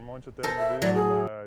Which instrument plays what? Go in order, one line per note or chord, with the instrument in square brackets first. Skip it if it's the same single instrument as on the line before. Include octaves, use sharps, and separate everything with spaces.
[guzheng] A4 A#4 C5
[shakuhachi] E5
[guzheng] A2 F#3 [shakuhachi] D5
[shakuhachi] G#4